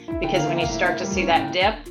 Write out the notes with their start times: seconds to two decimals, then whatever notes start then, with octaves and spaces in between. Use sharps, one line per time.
0.08 E4 E5
0.23 D3 G5
0.35 A#3 F5
0.46 E5
0.55 A#3 F5
0.69 A2 E5
0.85 A#3
1.00 G3
1.16 C#4
1.30 A2 G5